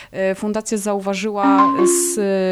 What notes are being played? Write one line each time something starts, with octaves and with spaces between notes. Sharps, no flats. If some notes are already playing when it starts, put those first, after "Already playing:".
C#4
C6
F4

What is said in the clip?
Fundacja zauważyła z,